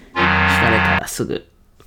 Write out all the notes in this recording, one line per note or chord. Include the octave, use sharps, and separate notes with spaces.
F2 D#3 F#3 C#4 F4
C#4